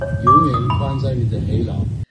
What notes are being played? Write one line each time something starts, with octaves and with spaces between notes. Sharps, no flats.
C#5
D6
D#6
B5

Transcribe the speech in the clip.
永远关在你的黑牢。